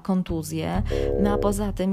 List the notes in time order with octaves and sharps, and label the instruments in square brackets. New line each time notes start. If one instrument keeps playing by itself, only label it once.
[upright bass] F#2
D1 F#2
[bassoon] C#2